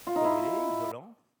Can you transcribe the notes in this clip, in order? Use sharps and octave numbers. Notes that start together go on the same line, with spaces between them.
F4
D#4
E4